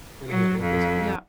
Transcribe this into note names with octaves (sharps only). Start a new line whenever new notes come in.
F#3
F2